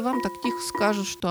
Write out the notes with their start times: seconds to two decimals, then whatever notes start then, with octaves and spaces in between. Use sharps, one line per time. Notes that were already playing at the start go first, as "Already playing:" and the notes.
Already playing: C5
0.13 F4
0.44 F4
0.75 F4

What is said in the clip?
вам так тихо скажут, что